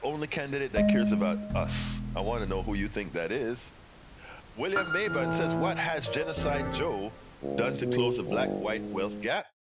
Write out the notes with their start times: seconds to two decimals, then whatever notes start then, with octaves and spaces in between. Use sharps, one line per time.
0.77 G#3 D#5
1.50 E1
4.76 F6
5.07 E2 A2 E3
6.06 F#3 A#4 C#5 D5
6.37 F#1 E2 C4 D4 G4 A4
7.43 C#2
7.82 B2
8.26 G1
8.69 G#2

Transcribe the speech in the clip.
only candidate that cares about us? I want to know who you think that is. William Mayburn says, What has Genocide Joe done to close the black white wealth gap?